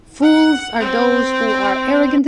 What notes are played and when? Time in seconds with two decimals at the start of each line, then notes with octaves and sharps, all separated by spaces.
0.22 F#5
0.80 C4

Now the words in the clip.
fools are those who are arrogant